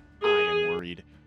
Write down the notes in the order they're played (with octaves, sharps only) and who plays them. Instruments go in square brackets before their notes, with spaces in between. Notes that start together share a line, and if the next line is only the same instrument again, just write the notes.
[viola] G#4